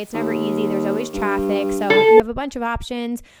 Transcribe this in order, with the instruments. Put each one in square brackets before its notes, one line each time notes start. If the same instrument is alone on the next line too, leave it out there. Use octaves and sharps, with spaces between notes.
[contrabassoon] D#2
G2
[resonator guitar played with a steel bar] A4